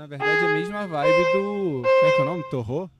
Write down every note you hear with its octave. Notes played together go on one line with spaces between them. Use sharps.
G#4
C5
C5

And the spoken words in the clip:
na verdade, é a mesma vibe do. Como é que é o nome? Torro?